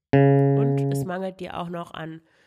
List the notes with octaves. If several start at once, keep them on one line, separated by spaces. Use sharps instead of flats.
C#3